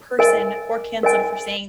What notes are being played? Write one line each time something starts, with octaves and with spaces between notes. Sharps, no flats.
A#4 D#5 G#5
A#4 D#5 G#5